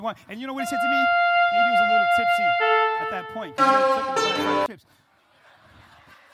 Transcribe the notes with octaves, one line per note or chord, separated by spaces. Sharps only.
F5
A4
C4
A4
G2